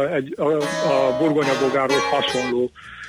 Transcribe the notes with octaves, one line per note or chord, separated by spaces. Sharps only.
E3 C#4 D#4
A2 D#3
C#4 A#4 C5
G4 G#4